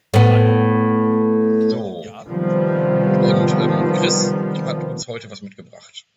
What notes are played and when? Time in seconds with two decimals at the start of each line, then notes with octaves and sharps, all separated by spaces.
0.14 A2 B3
2.27 C3 D#3 F3 G3 B3